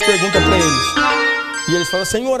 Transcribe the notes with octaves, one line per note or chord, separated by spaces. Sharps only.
G#4 D#5 A5 A6 A#6 C7
E2 D#4 F5
D6 D#6 G#6
C4 D4
A#4
C6 G6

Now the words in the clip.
pergunta para eles. E eles falam: Senhor,